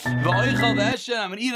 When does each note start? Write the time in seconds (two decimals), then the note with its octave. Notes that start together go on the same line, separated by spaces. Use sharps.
0.05 B2 A6
0.32 G#6
0.46 G#3 C#4
0.59 B6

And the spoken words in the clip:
I'm going to eat.